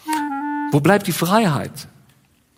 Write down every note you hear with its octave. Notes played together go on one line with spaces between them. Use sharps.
D#4
D4
C#4
D4